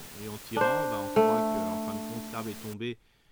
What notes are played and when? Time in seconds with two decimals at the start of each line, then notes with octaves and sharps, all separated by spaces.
0.56 D4 C5
1.16 A3